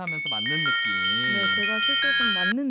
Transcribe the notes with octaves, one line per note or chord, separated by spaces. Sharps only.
C#7
G7
A#6
F6
C#7
G7
A#6
F6
D#7
G7
G#6
F6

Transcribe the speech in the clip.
하면서 맞는 느낌. 네, 제가 실제로 좀 맞는